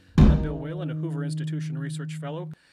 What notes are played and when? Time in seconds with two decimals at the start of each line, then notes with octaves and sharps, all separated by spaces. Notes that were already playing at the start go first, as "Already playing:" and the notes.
0.18 D#3 D#4